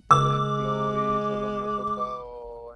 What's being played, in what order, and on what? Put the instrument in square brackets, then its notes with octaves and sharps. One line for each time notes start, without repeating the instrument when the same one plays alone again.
[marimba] C#3 [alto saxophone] G#3 [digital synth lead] D6 [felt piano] E6